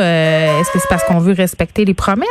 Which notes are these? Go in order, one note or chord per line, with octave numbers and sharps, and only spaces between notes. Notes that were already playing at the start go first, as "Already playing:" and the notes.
D#5
C6
C#5
E5